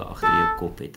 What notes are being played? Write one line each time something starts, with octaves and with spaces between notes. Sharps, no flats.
A4